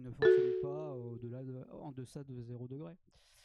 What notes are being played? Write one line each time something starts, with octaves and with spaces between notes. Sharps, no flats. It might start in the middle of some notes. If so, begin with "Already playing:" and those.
F#4 A4